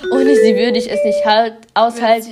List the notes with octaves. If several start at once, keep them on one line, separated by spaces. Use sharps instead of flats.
F#4
A4
A4
B4
D5